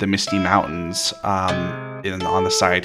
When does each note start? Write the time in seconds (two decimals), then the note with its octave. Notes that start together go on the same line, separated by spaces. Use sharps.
0.27 E4
1.48 C3 G#3
2.20 A4